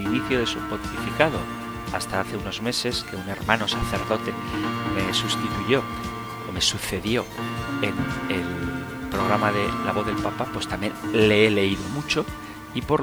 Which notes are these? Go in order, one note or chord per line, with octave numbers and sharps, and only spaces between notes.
G#2
A#2
A#2
G#2
A#2
G#2
A#2
A#2
G#2
A#2
C#3
C3
A#2
G#2
G#2